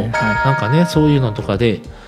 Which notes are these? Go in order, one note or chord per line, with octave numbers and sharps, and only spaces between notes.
D#5 A#5 F6 G#6 C#7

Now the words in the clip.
はいはいはい。なんかねそういうのとかで